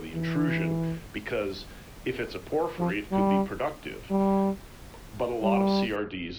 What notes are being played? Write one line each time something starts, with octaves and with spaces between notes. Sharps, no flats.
E3
F3
G3
G3
G3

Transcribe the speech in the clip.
the intrusion because if it's a porphyry, it could be productive. But a lot of CRDs,